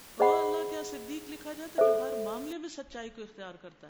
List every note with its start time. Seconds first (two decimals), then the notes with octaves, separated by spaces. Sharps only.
0.20 G#4 C5 D#5 F#5 B5
1.78 A4 C5 E5